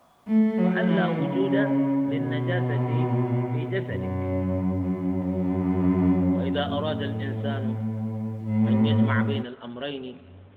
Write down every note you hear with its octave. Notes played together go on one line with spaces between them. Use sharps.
A3
F#3
E3
C#3
B2
F#2
F#2
A2
A2